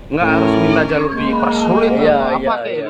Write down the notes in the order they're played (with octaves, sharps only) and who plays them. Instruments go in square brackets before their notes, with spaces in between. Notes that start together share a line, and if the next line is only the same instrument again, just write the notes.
[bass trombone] A2 [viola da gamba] C#4 A#4
[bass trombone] G#3 [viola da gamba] A#3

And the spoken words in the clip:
Nggak harus minta jalur dipersulit Iya, atau apa iya, kayak iya.